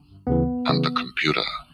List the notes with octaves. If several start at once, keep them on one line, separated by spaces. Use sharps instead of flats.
D2 C#3 E3 B3
C#3 E3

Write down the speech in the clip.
And the computer